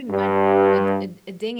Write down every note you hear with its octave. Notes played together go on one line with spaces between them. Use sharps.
G2